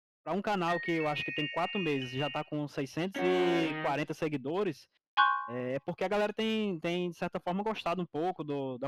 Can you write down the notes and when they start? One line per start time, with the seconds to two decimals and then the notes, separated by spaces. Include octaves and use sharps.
0.68 A#6
0.86 C#7
1.00 E7
1.16 D#7
1.37 F7
1.76 D#7
2.02 F#7
2.19 F7
3.16 C#4 F#4
3.65 D#3
5.17 G#5 C6 C#6 F#6 G6